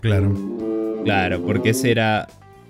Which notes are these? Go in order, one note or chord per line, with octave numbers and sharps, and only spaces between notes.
G#2
G2
A#2
A2
A2
G2
F2
E2
F2
F2
B2
C3